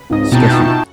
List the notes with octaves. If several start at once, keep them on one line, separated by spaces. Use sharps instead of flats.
C#2 G#2 C4 D#4 D#5
B2 B3 C4 D#4 E4 G5 A5
F4 E5